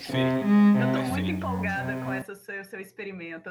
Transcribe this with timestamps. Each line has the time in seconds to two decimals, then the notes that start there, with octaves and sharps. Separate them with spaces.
0.11 C3
0.45 G#3
0.78 C3
1.12 F#2
1.44 F#2
1.79 C3